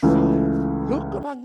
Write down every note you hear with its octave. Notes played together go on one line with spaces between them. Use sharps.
C#2 C#3 E3 A3